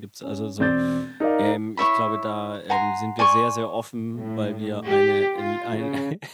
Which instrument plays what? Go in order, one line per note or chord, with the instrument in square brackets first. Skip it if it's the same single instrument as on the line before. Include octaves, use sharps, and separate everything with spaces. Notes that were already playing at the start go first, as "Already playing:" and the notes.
[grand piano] C#4
E1 C4 D5 G6 A6
D#4 A#4 D5 F5
[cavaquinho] E4 C#5 E5 B5
F#5 G#5 A#5 C6
D5 G#5 C6 C#6
[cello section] A2
G4
F4
C#3